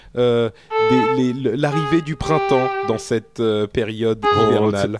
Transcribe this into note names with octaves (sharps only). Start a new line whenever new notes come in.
A4
G#4
G4
G#4